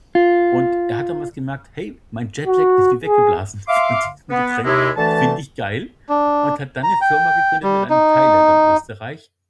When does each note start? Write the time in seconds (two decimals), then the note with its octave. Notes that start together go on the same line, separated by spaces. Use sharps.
0.15 F4
2.47 F#4
3.04 G#4
3.68 E5 F5 C6 D6
4.30 B3
4.64 D#2 C3 G#3 E4
4.97 D2 D3 E3 A3 A5
6.09 D4
6.83 A#5
7.01 G5
7.63 G3
7.90 D#4